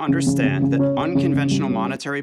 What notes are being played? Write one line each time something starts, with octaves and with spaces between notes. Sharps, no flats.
C#3
C#3
C#3
C#3
C#4
C#4
C#3
C#3
G3
C#4